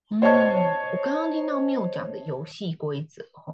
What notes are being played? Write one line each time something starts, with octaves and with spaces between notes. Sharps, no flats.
C5 C#5 D#5 A5 C#6 G#6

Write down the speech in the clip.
嗯，我刚刚听到缪讲的游戏规则，